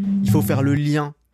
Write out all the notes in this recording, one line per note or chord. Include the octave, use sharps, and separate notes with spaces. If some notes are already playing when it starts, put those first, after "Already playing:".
Already playing: G3
A2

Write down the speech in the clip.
il faut faire le lien